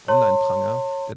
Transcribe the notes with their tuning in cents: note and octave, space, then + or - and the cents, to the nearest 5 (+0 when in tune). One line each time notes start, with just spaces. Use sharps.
C#5 -20 A5 +45 C6 +20